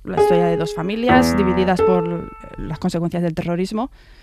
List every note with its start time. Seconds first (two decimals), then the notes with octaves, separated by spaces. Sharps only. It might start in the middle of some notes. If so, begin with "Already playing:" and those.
0.17 G#4
1.09 E2
1.79 A4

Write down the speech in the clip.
La historia de dos familias divididas por las consecuencias del terrorismo.